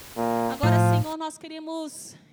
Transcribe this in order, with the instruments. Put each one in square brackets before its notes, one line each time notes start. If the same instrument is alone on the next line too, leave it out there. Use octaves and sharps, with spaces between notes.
[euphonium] A#2
[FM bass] A2 [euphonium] F3